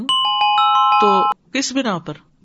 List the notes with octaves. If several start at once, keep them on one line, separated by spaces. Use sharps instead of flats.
C6 F#7
G#5
G#5
E6
C6
G#5
G#5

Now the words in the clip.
تو کس بنا پر؟